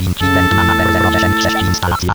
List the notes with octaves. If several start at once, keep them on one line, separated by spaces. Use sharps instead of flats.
C#3 A4
A2